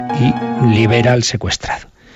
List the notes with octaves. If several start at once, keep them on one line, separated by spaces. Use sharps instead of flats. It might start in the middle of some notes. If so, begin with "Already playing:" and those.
Already playing: B2 F#5
A#3 G#5
B2 F#5
A#3 G#5
A#2
G#3
A#2 F#5